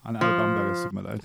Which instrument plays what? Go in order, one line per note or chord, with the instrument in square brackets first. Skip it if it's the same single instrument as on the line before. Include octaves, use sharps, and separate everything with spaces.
[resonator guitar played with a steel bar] F3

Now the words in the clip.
An alle Bamberger, es tut mir leid.